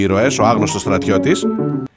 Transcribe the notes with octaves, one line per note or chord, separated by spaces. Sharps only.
E4
C3
A1
D#3
A#5
C#3
F#2
C#4
E6
A3
D3
C3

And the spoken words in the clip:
ήρωες, ο άγνωστος στρατιώτης,